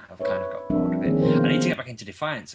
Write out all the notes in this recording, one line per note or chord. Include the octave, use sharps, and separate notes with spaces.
B4 C#5 E5
F3 G3 C4 D4 A#4 E5
D#3 F3 A#3 C4 C#4 G#4
B2 F3 A#4 C5
F5